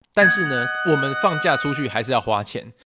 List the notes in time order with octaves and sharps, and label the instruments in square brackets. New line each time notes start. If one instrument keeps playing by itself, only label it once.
[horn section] D#5 F#5 [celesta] G#6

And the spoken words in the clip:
但是呢，我们放假出去还是要花钱，